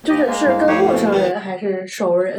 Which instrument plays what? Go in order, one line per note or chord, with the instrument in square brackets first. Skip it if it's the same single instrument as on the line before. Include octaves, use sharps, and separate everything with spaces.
[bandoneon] D#2 G4 D#5
G#3 A#3
[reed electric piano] G2 E4 F5
[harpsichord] F2 A2 [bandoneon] G4 C#5
[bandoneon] B2
[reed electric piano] D2 G5 [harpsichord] D#3 E3 B3